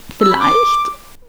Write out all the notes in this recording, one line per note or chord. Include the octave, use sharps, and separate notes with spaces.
E6
B5
D6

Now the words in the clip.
Vielleicht